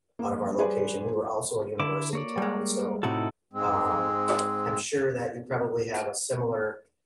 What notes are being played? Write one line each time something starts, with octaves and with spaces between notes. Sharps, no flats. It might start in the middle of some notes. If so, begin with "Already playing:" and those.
A#3
G3 G#4 B4 C5 D5
D3 E4 D6
A#3 C#5 D5
G3 G#3
A2 C3 D#4 E4 F#4 A4
G#2 G#3 C4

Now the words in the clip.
out of our location. We were also a university town, so um, I'm sure that you probably have a similar